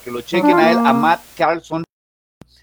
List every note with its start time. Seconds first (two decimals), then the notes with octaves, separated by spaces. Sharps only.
0.34 F#3
0.43 D4
0.52 F4
0.62 A#3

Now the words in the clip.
que lo chequen a él, a Matt Carlson.